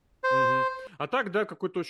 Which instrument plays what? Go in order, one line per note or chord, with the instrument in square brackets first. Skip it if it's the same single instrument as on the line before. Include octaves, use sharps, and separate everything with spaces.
[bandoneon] C5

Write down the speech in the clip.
Угу. А так, да, какой-то очень...